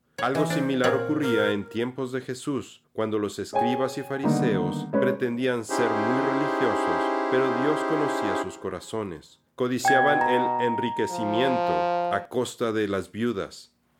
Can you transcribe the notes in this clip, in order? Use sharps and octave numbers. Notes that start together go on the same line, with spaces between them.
C#5
E3 D#5
D4 C5
A#2 C4 A#4 C#5
A#4
G#4 C#5 G5 G#5
D3 D#3 G3 A#3 B3 D#4
G#3 C#4 B4
C#4 D#4 E4 G4 G#4 C5
B2 G5 G#6
A#5
F3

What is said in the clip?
Algo similar ocurría en tiempos de Jesús, cuando los escribas y fariseos pretendían ser muy religiosos, pero Dios conocía sus corazones. Codiciaban el enriquecimiento a costa de las viudas.